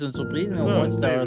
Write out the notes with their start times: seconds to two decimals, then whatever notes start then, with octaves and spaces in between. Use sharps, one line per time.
0.14 A1 A2 F3 A#3 F6
0.56 A1 A2 F3 A#3